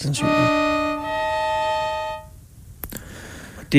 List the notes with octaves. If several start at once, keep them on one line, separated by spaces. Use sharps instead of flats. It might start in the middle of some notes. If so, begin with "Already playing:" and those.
D4 D#5
D#5 A5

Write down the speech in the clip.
sandsynlighed. Det